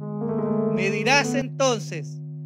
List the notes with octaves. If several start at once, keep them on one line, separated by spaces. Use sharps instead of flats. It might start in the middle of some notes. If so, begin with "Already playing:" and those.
Already playing: G#3
A#3
A3
G#3
A3
B3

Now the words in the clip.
Me dirás entonces,